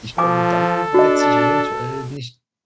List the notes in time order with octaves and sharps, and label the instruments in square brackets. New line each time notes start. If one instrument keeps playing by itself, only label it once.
[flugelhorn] F3 [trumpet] A4 [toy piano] G#5 D6 D#6
[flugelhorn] D4 [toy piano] F#4 D#5